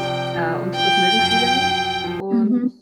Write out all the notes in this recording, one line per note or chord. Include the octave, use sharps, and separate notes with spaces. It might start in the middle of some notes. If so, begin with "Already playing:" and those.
Already playing: C3 F3 D4 G5
F3
F3 G5
F#2
F#2
F3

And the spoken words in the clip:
Äh, und das mögen viele nicht. Und mhm.